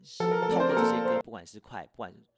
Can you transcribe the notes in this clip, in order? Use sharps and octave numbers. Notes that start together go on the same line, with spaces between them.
F3 A4
A#4
A4
A3 C4 D5
C5
A#4
A#3 A4
C5